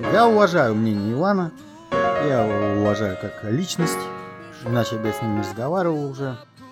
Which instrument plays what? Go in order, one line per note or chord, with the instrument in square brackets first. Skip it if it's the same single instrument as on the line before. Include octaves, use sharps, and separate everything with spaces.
[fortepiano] A#2 G#3 D#4 [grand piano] C#5
[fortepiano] C3 F#3 A#3 [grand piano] C#5
[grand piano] F5
D#5
F5
C#5
D#5
D#5
[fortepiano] F#3 A#3 C#4 F#4
[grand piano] C5
C#5
G#4
F4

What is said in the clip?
Я уважаю мнение Ивана. Я его уважаю как личность. Иначе бы я с ним не разговаривал уже